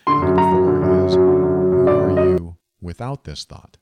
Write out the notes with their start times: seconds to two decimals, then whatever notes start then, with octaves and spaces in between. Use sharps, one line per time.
0.07 D3 C6
0.22 F#2
0.37 F#3 A#5
0.52 F#2
0.67 D3
0.82 F#2
0.98 F#3
1.12 F#2
1.27 D3
1.43 F#2
1.57 F#3
1.72 F#2
1.87 D3 D5
2.01 F#2
2.17 F#3 D#5